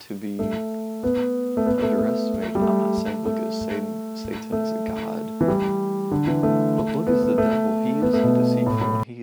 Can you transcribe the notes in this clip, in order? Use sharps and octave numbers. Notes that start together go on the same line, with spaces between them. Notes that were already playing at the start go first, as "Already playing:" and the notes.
A3
B3
A3
B3
A3
A3
G3
A3
A3
A3
E3
G3
D3
E3
A3
B3
B3
A3
B3
A3
B2
A2
A2